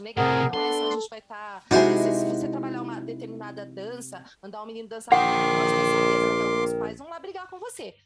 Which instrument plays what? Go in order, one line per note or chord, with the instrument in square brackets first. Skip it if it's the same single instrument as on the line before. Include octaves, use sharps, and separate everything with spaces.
[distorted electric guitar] A2 C3 [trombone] C4 [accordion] G#4 A#4 [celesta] F#5
[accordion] B3 D4 [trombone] A4 [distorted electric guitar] C6
[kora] C3 G#3 [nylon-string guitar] D#4 E4 [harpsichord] F#4 C5
[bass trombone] A#1 [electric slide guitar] A#4 G5 [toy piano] F#5 [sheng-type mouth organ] C6 D6